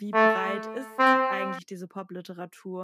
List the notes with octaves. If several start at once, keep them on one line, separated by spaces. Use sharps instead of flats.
A3
C4